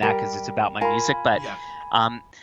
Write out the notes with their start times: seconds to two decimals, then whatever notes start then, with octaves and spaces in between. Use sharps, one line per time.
0.02 G3 A#4
0.81 F4 A#4 G#5 B5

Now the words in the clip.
that because it's about my music. But Yeah. um,